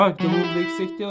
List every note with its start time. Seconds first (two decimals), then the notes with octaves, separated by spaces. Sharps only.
0.20 F#3
0.32 G4
0.43 E4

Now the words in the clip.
a k tomu bych se chtěl